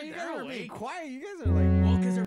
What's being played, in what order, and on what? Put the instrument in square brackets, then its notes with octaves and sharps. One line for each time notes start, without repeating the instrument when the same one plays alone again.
[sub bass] F2 [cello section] F#3